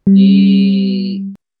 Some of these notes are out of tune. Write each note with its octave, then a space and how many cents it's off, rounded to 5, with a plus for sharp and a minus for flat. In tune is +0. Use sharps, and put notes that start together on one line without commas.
G3 -5